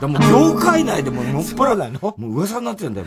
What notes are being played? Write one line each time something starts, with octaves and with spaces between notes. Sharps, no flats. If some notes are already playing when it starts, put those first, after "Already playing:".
D3 G#3 A#3 G#4 D6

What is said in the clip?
でも業界内でももっぱら、もう噂になってるんだよ。